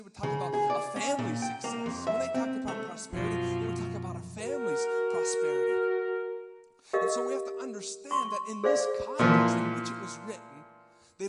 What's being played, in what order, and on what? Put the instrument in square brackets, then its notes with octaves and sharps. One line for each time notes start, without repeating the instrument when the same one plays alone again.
[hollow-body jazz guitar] C#3
G#4
D5
C#4
A#2
G5
A#3
F2
E5
C4
A3
[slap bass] F#2 B2 [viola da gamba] F3
[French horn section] F#4 A#4
[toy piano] G4 A#4 D#5 F5
C6 C#6
G#4 C5 D5 F5
[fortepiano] A#2 E3 F3